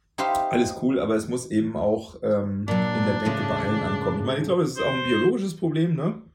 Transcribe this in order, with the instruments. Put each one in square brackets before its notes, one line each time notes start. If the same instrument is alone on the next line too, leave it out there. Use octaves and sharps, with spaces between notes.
[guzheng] D#4 G4 B4 C5 E5 F5
[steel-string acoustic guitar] A#2 F#3 [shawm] D4
[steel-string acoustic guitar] A2 C#3 G#3
[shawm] C5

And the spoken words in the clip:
alles cool, aber es muss eben auch ähm, in der Denke bei allen ankommen. Ich meine, ich glaube, das ist auch ein biologisches Problem, ne?